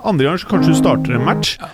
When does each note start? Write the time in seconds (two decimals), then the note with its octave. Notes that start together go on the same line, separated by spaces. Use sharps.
0.52 D#3 C4
1.13 D#3 G#3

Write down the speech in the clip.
Andre ganger så kanskje du starter en match.